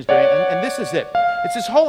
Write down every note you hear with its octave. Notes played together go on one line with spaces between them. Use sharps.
C#5 D5 F#5
F5